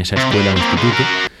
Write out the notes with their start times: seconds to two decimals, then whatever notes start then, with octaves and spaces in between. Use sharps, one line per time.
0.16 C3
0.31 G3 B4
0.56 A#3 C4
0.77 C#3 G#3
0.93 F#4 A#4